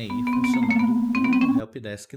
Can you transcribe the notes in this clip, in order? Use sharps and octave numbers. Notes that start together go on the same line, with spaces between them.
B3
B3
C4
B3
A#3
A3
A#3
B3
C4
B3
C4
C#4